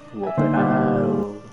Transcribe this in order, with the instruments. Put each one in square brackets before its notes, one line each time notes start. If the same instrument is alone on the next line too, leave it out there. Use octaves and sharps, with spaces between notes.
[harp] E5 G#5
[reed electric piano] D3 A#3 D#4 [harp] C5 G5
[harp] A#2 F3 G3